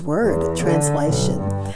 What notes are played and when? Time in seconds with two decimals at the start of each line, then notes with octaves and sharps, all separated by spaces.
0.23 E2
0.64 D3
1.07 B1
1.37 G2